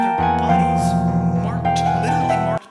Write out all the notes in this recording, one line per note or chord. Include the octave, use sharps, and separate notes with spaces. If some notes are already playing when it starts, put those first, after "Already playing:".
Already playing: A#3 G5 A5
E2 F#5 G#5
F3 F5 G5
B2
E1
E2
E1 F5 G5
F#5 G#5
E1
G5 A5
E1
E5 F#5